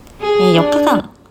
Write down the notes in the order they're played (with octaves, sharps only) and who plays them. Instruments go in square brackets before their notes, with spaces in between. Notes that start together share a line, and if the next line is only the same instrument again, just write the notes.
[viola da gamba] G#4
D4